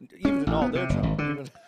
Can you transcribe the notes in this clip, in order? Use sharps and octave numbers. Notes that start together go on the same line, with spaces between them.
C#4
A1
B3
C3
F#1
G#1
D3